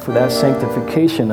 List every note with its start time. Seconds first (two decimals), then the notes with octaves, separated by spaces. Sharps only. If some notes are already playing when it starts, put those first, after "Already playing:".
0.08 A#3 D4 G4 G5
0.35 E5
0.60 B4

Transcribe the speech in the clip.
for that sanctification